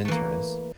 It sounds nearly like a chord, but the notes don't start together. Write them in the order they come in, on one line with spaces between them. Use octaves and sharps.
A3 E3 A#3